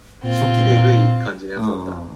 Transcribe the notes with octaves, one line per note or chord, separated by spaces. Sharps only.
A#2 C4 F4